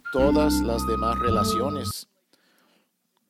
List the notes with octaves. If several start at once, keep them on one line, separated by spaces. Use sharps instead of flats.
F6
C2 D4
D#6
G2 A3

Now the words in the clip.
todas las demás relaciones.